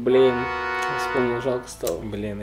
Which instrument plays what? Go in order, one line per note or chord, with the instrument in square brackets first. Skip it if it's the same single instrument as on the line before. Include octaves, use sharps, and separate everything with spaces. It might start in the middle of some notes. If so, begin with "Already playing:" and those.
[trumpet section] B3 F4 F#4 A#4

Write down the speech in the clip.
блин, вспомнил, жалко стало. Блин,